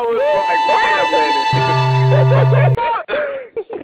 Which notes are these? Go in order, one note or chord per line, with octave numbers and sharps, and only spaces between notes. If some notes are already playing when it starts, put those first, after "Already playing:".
A5 B5
C3